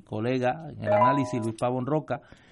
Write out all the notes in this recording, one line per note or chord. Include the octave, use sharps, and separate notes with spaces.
D#5 F#5 G#5 B5